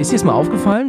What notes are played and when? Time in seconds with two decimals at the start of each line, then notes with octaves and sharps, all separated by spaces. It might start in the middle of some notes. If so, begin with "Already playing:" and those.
Already playing: D3 F3 A#3 C5
0.09 G4
0.24 F4
0.39 D4
0.52 C4